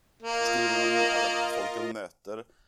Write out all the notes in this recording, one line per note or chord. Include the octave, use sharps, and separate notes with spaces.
A#3 F4 A#4 D#5